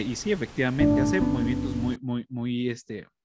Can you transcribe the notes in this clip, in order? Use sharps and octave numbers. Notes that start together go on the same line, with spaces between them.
G1 A2 D4
F#1 B3 C#4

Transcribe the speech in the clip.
Y sí, efectivamente, hace movimientos muy, muy, muy, este,